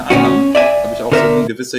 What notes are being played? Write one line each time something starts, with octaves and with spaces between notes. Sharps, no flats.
D2 A#2 C#4 F#4
C#4
D5 E5 G#5
D3 A#4 E5